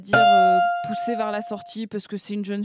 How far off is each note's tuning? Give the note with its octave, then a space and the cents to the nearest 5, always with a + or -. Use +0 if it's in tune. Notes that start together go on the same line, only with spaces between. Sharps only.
F5 +0